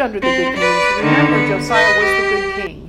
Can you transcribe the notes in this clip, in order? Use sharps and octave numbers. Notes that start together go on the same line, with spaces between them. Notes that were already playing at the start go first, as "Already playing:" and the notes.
C4
B4 D5
D3 D#3
B3
B4 D#5
G4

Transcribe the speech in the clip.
under the good king. And if you remember, Josiah was the good king.